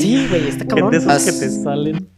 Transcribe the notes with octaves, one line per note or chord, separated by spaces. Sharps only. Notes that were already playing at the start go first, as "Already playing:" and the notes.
Already playing: D#3 E4
C3
C4
E4
G#3
D#3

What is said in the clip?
Sí, güey, está cabrón. De esos que te salen.